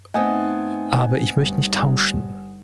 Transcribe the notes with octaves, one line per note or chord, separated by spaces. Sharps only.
A3 B3 C4 D#4 F#5 G#5 D#6
G1 G2